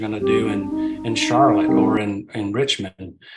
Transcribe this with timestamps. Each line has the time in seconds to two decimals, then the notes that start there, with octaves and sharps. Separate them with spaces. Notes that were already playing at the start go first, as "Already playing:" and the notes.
0.20 G#1 G2 F3 C4 G4
0.45 D4
0.69 D#4
0.94 D#4
1.07 D4
1.20 D#4
1.68 C3 G3 C4 G4 A#4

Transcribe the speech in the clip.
gonna do in in Charlotte or in in Richmond,